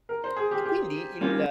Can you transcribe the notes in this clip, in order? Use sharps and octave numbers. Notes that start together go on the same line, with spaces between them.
A#4
C5
G#4
G4
G4
G3 A#3 C#4 F4